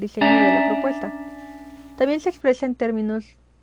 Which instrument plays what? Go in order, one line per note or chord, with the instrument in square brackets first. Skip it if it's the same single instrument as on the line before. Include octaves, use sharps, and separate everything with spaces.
[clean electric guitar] C#4 D4 D5 E5 A#5